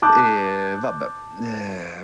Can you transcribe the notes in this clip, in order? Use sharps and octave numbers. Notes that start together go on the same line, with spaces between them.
A5 D6 F#6 G6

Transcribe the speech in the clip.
E vabbè, eh,